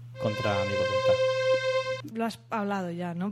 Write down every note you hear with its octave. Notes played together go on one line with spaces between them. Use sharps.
C5
C5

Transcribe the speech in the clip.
Contra mi voluntad. Lo has hablado ya, ¿no?